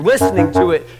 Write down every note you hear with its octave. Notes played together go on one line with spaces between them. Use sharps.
F#2
G2
F#2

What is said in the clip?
listening to it